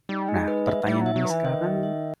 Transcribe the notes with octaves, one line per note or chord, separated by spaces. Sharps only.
G3 D#4
G#3 D#4
B4
E5
G3 D#4
F#3 E5
F#3
B4
E3
D#3 E5
D#4
E5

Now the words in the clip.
Nah pertanyaan gue sekarang